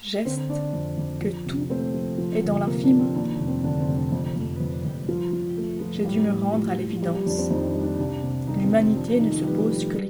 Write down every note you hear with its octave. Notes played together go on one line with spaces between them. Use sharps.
D3 C4 C5
D3 D4 D5
F2
F2
F3
C3
A3 C4 C5
F3
F3
G1
C3 A#3 A#4
D4
F3
C4
D#2 D4
D4
F1
C4
D3 D4
C4
F1
D4
F2
F2
F2
F2
F3 F4
F3
A3
F3
A2 G3 G4
A2
F3
F3
G3 G4
G3 G4
F2 D4 D5
C4 C5
F2 D#3 D#4
D4
G3
D4
C2 D4
C3
C2 D#3 D#4
C4
C3
C4
F3 D4
D#3 A3 D#4
F3 G3 G4
A3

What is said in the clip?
geste, que tout est dans l'infime? J'ai dû me rendre à l'évidence. L'humanité ne se pose que les